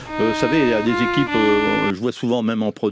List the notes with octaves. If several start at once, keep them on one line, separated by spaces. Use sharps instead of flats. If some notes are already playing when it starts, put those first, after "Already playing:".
D#4
F4
D4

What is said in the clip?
Euh, vous savez, il y a des équipes, euh, je vois souvent même en Pro